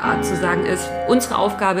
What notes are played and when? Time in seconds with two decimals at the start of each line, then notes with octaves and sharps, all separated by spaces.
0.04 E2 C#3 A3 G5
0.34 G#4
0.78 C5 F5
1.29 G3 F#5 E6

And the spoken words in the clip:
Art zu sagen, ist, unsere Aufgabe